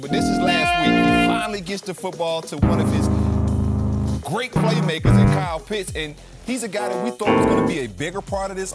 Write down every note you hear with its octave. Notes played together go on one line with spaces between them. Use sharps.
E1 F5
F4
A#1
D#2 G#2 C3 G3
D#3 F3 F#3
G2 A#2 G3
D3
B2
D#2 A2 A3 C4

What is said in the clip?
But this is last week. He finally gets the football to one of his great playmakers in Kyle Pitts. And he's a guy that we thought was going to be a bigger part of this